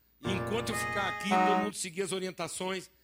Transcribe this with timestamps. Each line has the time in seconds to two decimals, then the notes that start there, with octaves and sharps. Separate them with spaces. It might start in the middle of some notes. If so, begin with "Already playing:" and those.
0.25 F1 A#2 D5
0.69 G#4 D#5
1.31 F#3 G#3 D#4 D#6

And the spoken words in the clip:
E enquanto eu ficar aqui, todo mundo seguir as orientações,